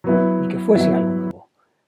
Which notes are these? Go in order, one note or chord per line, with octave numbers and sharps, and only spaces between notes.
F#3 B3 E4
F#3 B3 E4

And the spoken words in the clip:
ni que fuese algo nuevo.